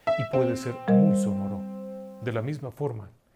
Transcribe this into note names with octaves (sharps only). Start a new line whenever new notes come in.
E5
C4
G3 A#4 D#5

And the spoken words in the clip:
y puede ser muy sonoro. De la misma forma,